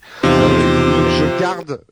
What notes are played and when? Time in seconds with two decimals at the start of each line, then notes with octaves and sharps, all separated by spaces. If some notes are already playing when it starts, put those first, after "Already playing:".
0.23 E2 C3 F3 B3 D#4 G4 C5